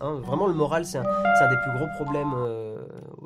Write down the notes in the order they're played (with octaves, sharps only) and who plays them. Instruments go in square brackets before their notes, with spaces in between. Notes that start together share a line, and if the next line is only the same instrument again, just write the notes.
[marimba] F#3
G3 D5 D#6
[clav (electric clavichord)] F5
[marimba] A5 C6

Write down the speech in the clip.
Hein. Vraiment, le moral, c'est un, des plus gros problèmes. Euh,